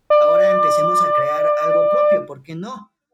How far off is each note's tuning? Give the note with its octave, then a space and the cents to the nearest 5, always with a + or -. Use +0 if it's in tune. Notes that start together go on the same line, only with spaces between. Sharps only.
D5 +25